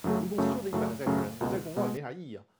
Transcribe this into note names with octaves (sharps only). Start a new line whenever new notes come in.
F#2 C#3 F#3 A3
F#2 C#3 F#3 A3
F#2 C#3 F#3 A3
F#2 C#3 F#3 A3
C#2 B2 G#3
B2 G#3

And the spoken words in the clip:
我们公司就这一百个债权人，我在公告也没啥意义啊。